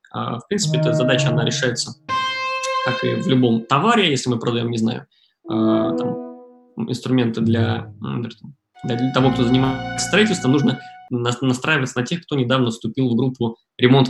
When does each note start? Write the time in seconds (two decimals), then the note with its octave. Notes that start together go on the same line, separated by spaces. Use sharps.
0.62 D#3
1.15 C#3
2.09 C5
5.46 E4
5.80 B3
7.41 G#2
8.81 F#5
9.20 A#1 C4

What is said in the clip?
А, в принципе, эта задача, она решается, как и в любом товаре, если мы продаем, не знаю, а, там, инструменты для, для того, кто занимается строительством, нужно настраиваться на тех, кто недавно вступил в группу ремонт